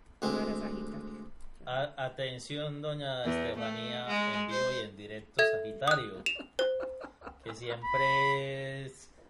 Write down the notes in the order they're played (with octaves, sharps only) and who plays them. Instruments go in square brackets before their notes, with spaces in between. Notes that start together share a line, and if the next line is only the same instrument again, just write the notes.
[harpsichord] D2 G#3 C4
[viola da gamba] E2
A3
G#3
C5
[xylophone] A4 E5 G#6
D#6 F#6
E7 F7
C5
[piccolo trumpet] B5